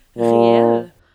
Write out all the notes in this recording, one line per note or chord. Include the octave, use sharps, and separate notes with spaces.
A#2